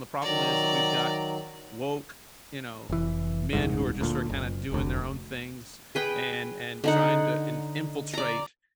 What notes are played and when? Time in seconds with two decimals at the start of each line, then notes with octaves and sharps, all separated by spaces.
0.22 D#3 F#3 D5 A#5
2.90 F1 E3
3.53 D#1 C2 G#2
4.01 D2 A#2
4.30 F#1
4.72 F1 D2
5.95 G#4 B4 G5
6.84 D3 D#4 F#5
8.14 D5 A#5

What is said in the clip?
The problem is that we've got woke, you know, men who are just sort of kind of doing their own things and and trying to in, infiltrate